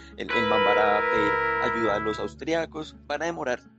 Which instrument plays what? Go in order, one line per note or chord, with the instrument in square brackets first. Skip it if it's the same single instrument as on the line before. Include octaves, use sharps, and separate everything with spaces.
[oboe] E4 [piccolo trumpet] A#4 [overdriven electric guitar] B4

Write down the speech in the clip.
el, el man va a pedir ayuda a los austriacos, van a demorar